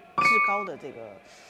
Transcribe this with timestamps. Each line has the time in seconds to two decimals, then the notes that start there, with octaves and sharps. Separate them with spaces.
0.18 D6
0.21 D#7
0.25 C#7